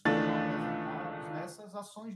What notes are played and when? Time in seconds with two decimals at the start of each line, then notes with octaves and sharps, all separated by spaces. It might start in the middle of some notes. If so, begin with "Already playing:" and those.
0.05 C#2 D#3 E3 A3 D4 A6